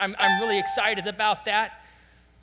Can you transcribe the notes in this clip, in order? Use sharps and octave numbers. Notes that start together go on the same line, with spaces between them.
G5 A5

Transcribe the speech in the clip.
I'm, I'm really excited about that.